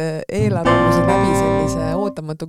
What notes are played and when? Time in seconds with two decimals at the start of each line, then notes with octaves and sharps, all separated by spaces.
0.38 A2 C3 G#3
0.65 A1 A#2 F3 C4 D5 C6
1.07 G3